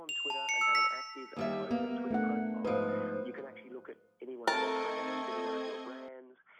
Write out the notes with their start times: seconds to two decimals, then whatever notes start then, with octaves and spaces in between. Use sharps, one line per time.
0.09 F7
0.30 A5
0.49 C#7
0.61 E6
0.75 B6
1.36 D#2 G3 E5
1.71 A#3 B3
2.11 A3 D4 F#5
2.65 G#2 F3 B4
4.47 A3 C4 A4 A#4 D#5 A5 G#6